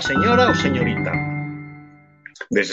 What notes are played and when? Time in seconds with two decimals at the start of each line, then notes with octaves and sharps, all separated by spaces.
0.05 F#6
0.16 G2 E6
0.32 G2 F#6
0.48 E3 A6
0.59 C7
0.64 G2
0.80 D3 B6
0.97 D3 C7
1.13 D3 C7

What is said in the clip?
señora o señorita. Desde